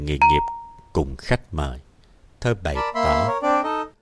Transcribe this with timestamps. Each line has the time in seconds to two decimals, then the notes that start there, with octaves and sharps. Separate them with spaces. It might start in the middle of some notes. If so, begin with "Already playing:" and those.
0.22 A#5
2.76 A#4 D5 A5 B5
2.95 A#3 E5 B5 C6
3.27 A#4 C#5
3.42 C4 D4 D5
3.64 D#4 A4 D#5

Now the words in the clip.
nghề nghiệp cùng khách mời. Thơ bày tỏ.